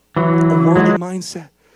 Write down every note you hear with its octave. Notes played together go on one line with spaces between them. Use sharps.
E3 F#3
F#3 G#3